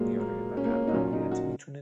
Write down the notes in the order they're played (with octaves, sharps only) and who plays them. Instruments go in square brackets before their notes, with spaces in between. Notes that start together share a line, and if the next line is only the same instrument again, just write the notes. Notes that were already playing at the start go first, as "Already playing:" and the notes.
Already playing: [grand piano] A#2 F#3 G#3 A#3
A#3
C#4
A#3
C#4
D#4
A#2 F#3 C#4
D#4
F#4